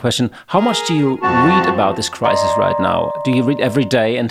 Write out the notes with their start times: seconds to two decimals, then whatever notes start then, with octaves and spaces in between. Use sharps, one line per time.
0.54 G#4 A#4
1.22 F2 C4 F#4 A5
2.24 D5 D#5 A#5 C6